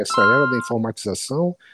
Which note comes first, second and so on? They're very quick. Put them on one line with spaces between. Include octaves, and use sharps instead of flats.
E6 C6 F6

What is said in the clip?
Essa era da informatização